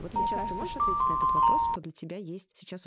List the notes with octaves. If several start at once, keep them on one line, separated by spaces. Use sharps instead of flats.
A#5
D6
C6
C6
C6
A#5